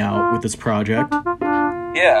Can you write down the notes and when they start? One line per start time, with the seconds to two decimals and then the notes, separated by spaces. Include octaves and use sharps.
0.10 F4
0.97 D4
1.12 D4
1.26 F4
1.41 D4 F4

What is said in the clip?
out with this project. Yeah,